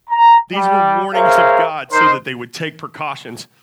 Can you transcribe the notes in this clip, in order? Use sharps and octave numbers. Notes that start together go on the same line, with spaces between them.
A#5
G3
G#4 A#4 C5 C#5 E5 F5
D#4 A#4 C5